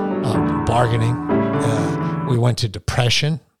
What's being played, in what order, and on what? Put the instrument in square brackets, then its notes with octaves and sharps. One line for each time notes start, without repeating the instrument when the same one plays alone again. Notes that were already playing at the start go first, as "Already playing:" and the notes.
Already playing: [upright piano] A1 G2 D3 [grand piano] G3 A3 B3
[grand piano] F#3
[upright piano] E2 D3 A3 [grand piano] E3
[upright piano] A2 G3 C#4 E4 [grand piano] C#3
[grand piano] D3
E3
E3